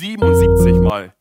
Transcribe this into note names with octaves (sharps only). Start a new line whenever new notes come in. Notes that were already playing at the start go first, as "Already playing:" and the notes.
F2 A#4
G1
F3